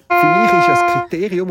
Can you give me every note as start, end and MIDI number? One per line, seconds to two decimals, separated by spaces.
0.11 1.00 65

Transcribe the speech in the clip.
für mich ist das Kriterium,